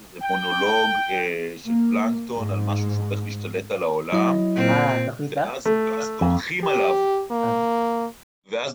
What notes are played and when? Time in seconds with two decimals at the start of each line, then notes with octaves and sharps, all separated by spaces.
0.21 G5
1.66 A#3
2.34 G#2
4.12 F#3 E4 D#5
4.56 A#2 C4
5.66 A3
6.21 F2
6.64 G4
7.31 A#3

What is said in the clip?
איזה מונולוג אה, של פלנקטון על משהו שהוא הולך להשתלט על העולם. אה, תוכנית ואז, ואז דורכים עליו. אה. ואז